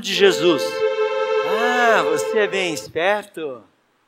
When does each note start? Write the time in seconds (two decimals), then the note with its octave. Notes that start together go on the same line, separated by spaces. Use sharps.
0.14 A4 C5